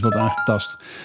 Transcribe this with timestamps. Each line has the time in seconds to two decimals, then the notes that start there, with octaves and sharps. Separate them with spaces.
0.03 E6
0.12 D#5
0.20 B5
0.29 G#5
0.38 F6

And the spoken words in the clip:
wordt aangetast.